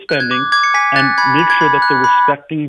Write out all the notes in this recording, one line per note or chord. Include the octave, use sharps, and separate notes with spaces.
F#6
G#6
D6
D6 G#6
C#7
G#5 B6
F#6 A6
B5 G#6
B5
G#6
B5
F#6
B5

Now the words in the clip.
spending and make sure that they're respecting